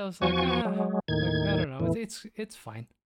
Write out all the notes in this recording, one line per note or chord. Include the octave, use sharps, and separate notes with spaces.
E2 F3 F#4 G#5 C#6
F#3 G#3
D#2 A2 D#3 G#6
E2 A2 E3